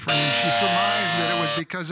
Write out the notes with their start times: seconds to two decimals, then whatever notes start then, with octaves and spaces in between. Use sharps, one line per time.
0.10 D5 F5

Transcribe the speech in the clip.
friends, she surmised that it was because